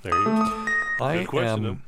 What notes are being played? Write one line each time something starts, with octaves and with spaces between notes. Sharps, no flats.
D#6
A3
D#6
A#6
A#6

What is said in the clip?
There you go. I Good question, am.